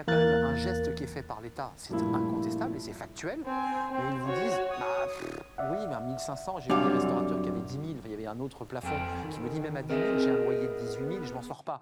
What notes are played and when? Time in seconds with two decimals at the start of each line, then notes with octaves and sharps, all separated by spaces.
0.07 E2 A#3 A#4 F#6 A6
1.90 G2 A#2 F3 A3 E4 F4
3.46 C4 G#5
3.91 C4
4.25 F#4 C#5
4.71 C#5 D#6
5.58 D5 E5 F#5
6.70 F#2 C3 G3 D4 F#4 F5 D6
8.83 F2 E3 A4 G5
9.24 D#3
9.90 C4 G#4 A#4 D#5 E5
10.55 B3